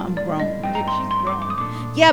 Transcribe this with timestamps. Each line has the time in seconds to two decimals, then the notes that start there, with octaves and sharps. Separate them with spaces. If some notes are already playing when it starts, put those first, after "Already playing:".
Already playing: A2 G3 A#3 D4 F4
0.17 D5
0.40 D#5
0.63 G2 F3 A3 C4 D#4 G5
0.75 A#5
0.88 C6
1.11 C6
1.27 D6
1.42 D6
1.50 D#6
1.58 A#2 A3 D4 A4 D6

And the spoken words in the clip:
I'm grown. You're, she's grown. Yeah,